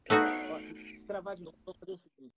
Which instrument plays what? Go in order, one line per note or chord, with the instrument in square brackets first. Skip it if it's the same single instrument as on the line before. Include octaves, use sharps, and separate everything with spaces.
[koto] A3 B3 D#4 F#4